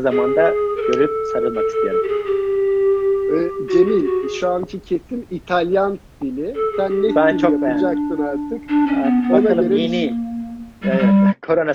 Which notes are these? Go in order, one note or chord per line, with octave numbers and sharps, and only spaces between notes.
G#4
A#4
A4
A4
A4
A4
G4
G#4
G4
F#4
G4
F#4
G#4
A4
G#4
G4
D4
D4
C#4
B3
B3
A#3
G3
F#3
G3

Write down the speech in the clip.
zamanda görüp sarılmak istiyorum. Ee, Cemil, şu anki kesim İtalyan stili. Sen ne Ben çok yapacaksın artık? Artık Ona bakalım göre yeni. Evet, korona